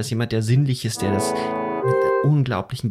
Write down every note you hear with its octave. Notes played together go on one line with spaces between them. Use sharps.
E2 A2 C#3 B3
G4 A#4 C5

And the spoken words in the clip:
ist jemand, der sinnlich ist, der das mit unglaublichen